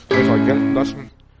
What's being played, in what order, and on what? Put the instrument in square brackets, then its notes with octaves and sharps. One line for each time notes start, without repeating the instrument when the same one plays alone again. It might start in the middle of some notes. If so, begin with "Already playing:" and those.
[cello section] A2 [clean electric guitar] C#4 E4 C#5 [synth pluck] G4 B6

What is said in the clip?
einfach gelten lassen.